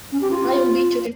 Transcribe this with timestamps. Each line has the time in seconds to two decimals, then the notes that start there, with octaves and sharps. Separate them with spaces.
0.12 C#4
0.21 G4
0.30 F4